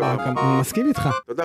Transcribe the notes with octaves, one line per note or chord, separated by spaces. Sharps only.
E4 F#4 A4 D5 G5 E6
G#4 F5
F4 F#4 A#4 D#5 A#5 C#6
D#5
F5 C#6
C5 D6 F#6